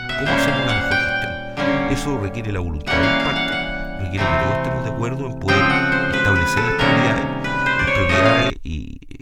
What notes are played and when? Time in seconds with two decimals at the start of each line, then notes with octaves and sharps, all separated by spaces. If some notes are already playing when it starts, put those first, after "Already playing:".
Already playing: B2 F#5
0.09 E5
0.25 A#2 G3 A#3 C#4 C5
0.48 F5
0.69 F#5
0.91 G5
1.57 D3 G3 A#3 C#4
2.86 E3 G3 A#3 C#4 F#5
3.03 F5
3.20 F5
3.36 F#5
3.52 F#5
4.17 C3 E3 A3 C4
5.48 C#3 F3 G#3 C4 G5
5.70 F#5
5.92 C5
6.13 B4
6.36 B4
6.57 A4
6.78 C3 D#3 G3 A#3 C#4 A#4
7.44 B4
7.66 C5
7.79 D5
7.87 C#5
8.09 A2 F3 A3 C#4 D#5
8.25 F5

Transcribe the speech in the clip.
cómo hacemos una mejor gestión. Eso requiere la voluntad de las partes, requiere que todos estemos de acuerdo en poder establecer las prioridades. Las prioridades, y,